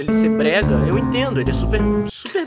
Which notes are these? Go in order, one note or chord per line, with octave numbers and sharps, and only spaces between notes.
A3
D2
C3
A1
G#3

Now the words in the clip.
ele ser brega, eu entendo, ele é super, super